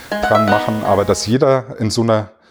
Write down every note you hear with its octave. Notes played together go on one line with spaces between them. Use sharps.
G#3 G#5
F#5
E5
B3 D#4 F#5
G#3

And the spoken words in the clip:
dran machen, aber dass jeder in so einer